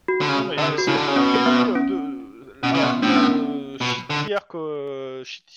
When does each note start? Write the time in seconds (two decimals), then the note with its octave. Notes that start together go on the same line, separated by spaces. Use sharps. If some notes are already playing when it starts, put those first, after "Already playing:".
0.08 F#4
0.21 D3
0.29 C#3
0.58 D3
0.78 F#4
0.88 C#3 E4
0.97 D3
1.07 C#3
1.16 B2 C#4
1.46 B3
1.75 C#4
2.63 B2 C#4
2.74 C#3
2.83 B2 B3
3.02 A2 D4
3.09 C#4
3.16 B3
3.23 C#4
3.81 B2
4.10 D3